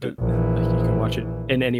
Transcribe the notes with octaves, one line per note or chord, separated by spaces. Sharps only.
A#1 E3